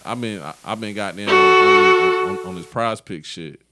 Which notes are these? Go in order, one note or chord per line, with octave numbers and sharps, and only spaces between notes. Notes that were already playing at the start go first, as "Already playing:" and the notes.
F#4 A4